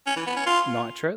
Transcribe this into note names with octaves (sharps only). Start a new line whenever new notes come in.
C#4
E3
B3
C#4
F4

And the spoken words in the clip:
Nitro.